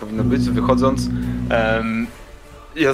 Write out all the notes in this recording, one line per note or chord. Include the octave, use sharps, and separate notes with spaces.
B1 A#2 B3